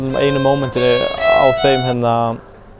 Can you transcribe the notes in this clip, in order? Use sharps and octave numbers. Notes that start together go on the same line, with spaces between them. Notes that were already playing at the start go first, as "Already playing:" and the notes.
C5
C#5
E5
F#5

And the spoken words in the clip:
einu mómentinu á þeim hérna